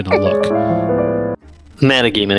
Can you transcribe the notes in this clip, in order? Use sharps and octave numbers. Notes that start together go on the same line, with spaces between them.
G#3 D5
C#5
G#3
D5
A2 F5
F3 F5
B3
D5
B3